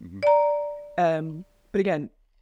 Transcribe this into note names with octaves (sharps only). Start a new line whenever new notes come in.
D5 A#5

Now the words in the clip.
Mm-hmm. Um, but again,